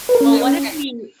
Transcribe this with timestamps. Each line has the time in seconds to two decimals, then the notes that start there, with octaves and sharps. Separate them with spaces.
0.09 B4
0.15 A#4
0.21 C#4